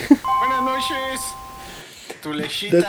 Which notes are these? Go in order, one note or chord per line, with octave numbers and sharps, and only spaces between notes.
G5 C6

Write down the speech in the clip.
Buenas noches. Tu Des- y